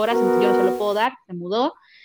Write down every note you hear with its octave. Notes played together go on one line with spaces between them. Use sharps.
B3 F#4 A#4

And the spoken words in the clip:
horas, entonces yo no se lo puedo dar, se mudó